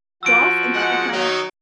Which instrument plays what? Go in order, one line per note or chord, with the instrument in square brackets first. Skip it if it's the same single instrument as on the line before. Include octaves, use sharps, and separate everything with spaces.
[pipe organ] F3 F#4 [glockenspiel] E6 D7
[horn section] G#3 F#5
D#3 F#3 D#4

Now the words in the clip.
Dorf, im, ich meine,